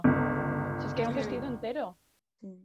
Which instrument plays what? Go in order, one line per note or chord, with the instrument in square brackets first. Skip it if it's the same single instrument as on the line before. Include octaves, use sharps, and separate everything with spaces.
[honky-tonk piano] G1 C#2